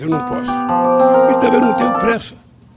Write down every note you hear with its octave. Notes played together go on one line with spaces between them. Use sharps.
B3
B3
G4
F3
D6
C4
A#4
G5
F5
D5
A4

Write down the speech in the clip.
Eu não posso. Então eu não tenho pressa.